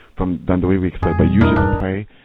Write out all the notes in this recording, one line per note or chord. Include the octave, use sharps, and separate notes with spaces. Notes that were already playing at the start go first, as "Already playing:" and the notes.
F2 G#4
F1 B2 G3
E2 D4 E4 A#4 D#5
G#2 E3 D4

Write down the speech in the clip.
from than the way we expect. But you just pray